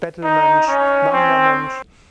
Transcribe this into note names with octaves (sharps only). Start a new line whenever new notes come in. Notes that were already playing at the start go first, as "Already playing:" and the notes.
D#4
C#4
C4